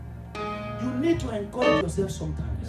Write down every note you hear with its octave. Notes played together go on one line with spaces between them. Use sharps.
G#3
D#4 A4 C#5 D5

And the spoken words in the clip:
You need to encourage yourself sometimes.